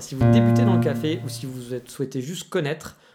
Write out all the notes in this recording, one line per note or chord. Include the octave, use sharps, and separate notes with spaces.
A#2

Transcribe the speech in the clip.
Si vous débutez dans le café, ou si vous souhaitez juste connaître